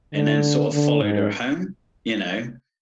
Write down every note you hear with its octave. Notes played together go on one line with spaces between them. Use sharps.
D3
D3
G#2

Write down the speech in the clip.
and then sort of followed her home, you know.